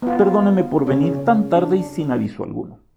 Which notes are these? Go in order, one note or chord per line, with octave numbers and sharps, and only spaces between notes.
B3 F4
C#3 C#4
D4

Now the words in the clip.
perdóneme por venir tan tarde y sin aviso alguno,